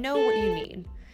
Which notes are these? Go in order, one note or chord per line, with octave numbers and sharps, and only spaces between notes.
A4